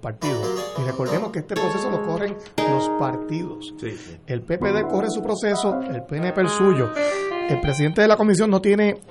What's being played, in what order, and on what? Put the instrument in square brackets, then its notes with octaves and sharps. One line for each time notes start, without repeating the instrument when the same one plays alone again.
[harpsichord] E3 F#4 B4 D5 A#5 B5
F#3 A#3 F4 G4
G#4 C#5 D5 G#5 D#6
E3
C3
C#3 F3 G3 C4 A#4
[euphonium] G#3 [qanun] A4 C#5
[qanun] D#4 G#4 A#4
[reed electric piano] F#2 D#3 B3 F#4 B5 C6
D4 E4 B4 E5 F#5
D#5 E5 F#5 B5
C4 C5 C#5 F5
[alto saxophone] D#3
G#3
D#4
D4
G4
F4
G5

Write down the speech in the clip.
partidos. Y recordemos que este proceso lo corren los partidos. El PPD corre su proceso, el PNP el suyo. El presidente de la comisión no tiene